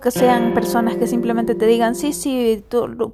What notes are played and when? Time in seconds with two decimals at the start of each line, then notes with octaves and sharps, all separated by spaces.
0.16 F3 G3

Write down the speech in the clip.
que sean personas que simplemente te digan, sí, sí, tú